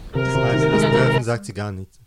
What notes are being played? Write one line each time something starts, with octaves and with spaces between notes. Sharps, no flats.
C3 A#4
C3
D#3
G#3
C3